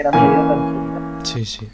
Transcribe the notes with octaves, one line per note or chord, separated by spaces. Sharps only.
E3 A#3 C#4 G#5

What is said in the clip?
eran Mm. medidas de austeridad. Sí, sí.